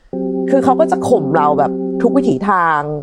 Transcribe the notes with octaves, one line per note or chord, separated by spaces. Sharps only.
F#3 C4 G4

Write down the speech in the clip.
คือเขาก็จะข่มเราแบบทุกวิถีทาง